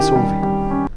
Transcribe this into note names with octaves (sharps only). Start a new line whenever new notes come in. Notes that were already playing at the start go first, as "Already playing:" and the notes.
Already playing: D#3 C#4 G4
G3
G3
C#4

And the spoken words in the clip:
sauvé.